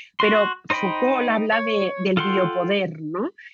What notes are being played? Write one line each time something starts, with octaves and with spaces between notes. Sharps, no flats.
F#4 C6
D#4 C5 D#5 G5 B5
C#5
F4 A4 F#5 G5 C6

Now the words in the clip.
pero Foucault habla de, del biopoder, ¿no?